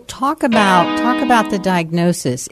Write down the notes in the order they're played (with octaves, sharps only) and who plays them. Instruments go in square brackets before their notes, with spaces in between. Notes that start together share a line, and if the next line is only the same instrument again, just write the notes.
[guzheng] G#3 B3 [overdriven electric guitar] D#4